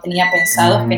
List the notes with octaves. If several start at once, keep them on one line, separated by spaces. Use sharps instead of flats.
B6
A#2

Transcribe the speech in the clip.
tenía pensados, que